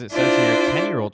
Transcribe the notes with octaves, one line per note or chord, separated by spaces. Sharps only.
D4 E4 F4 C5 D5